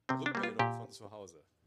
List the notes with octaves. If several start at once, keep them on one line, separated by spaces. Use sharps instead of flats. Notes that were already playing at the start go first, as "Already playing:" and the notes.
C3 C4
D4
G3 A#3
F4
A#2 G4